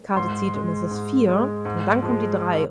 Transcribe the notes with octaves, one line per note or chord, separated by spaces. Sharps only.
G#2 C6
G#3
G#2
G#3
G#2
F3 G#3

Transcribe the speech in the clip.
Karte zieht und es ist vier und dann kommt die drei